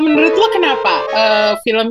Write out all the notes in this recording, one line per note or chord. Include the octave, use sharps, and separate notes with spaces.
E5
A4 C#5 D#5
B4
A#4 C5
A#4 C5
C5 D5
C#5 D#5
D#5
D5 E5